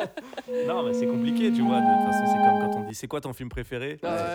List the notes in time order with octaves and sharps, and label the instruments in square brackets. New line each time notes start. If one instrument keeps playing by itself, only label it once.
[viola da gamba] A#3 [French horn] B4
[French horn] G#3 [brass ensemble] G5